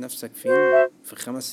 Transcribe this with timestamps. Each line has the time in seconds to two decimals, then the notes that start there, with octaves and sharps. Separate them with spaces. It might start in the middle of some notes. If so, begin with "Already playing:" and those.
0.45 F#4 C5
0.72 E5